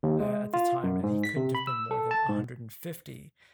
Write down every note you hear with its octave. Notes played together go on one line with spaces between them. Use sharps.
D#2
G#3
F4
F#2
G#2
B6
C3
B5
E6
A4
A5
G#2